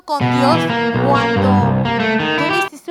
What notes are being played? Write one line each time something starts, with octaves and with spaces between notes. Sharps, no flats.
B2
E3
A#3
B1
A#3
G2
C2
A#3
A3
D#3
E4
G4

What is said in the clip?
con Dios cuando tú le hiciste